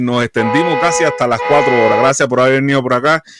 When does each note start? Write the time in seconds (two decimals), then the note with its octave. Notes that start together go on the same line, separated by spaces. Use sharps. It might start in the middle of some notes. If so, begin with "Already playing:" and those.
0.38 G#4 B4
1.40 G#4 B4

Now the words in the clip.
nos extendimos casi hasta las cuatro horas. Gracias por haber venido por acá